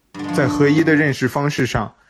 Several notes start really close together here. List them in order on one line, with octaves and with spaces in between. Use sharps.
G2 D3 G#3 F3 A3